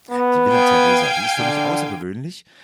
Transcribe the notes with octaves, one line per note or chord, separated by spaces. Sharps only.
B3
F5 G5 G#5
D3